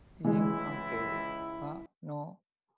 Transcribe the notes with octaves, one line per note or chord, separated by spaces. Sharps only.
C#2 E3 G#3 E4